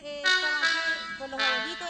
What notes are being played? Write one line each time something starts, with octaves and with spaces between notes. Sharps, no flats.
F#4
E4
A3